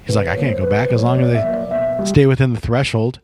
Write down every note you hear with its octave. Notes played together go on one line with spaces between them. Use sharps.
C3 B4
C#5
F3 A#3
C5
B2 B4
C5
F#3 A#3
C#5
B2 D5
E5
F#3 A#3
D5
B2 E5
G3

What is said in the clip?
He's like, I can't go back as long as they stay within the threshold.